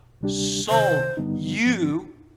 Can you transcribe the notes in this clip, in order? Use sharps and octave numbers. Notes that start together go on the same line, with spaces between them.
D2 C3 G3 D4 G4
C2 C3 D#3 C5
G2 D3 G3 B3 D#4
G#2 F3 C4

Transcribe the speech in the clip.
soul. You,